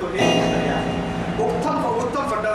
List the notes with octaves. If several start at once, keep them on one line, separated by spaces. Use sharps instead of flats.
A#1 F2 E3 D#4